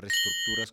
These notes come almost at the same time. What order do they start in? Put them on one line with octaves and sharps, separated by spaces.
A#6 F#7 G7